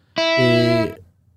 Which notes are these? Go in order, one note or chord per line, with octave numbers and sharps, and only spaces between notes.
E4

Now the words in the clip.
אה,